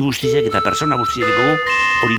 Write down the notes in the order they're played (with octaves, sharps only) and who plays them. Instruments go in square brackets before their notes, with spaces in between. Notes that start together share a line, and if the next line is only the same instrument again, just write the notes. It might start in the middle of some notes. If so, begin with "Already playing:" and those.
[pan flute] A4
E6
[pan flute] B4 [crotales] D#6 A6 C7
[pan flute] C6 [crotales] A#6 E7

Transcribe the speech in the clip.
guztiek, eta persona guztiek hori